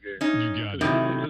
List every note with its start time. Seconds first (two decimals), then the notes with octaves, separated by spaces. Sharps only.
0.21 C#4 D#4
0.81 A2 C3 D#3 F#3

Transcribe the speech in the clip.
game. You got it. Listen to